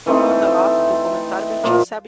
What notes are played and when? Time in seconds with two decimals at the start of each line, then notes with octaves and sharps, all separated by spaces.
0.06 E3 A3 C4 D#4
1.63 A#2 F3 A#3